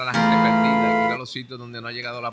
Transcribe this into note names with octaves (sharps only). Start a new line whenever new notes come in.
E2 A3 F4 A#4 B5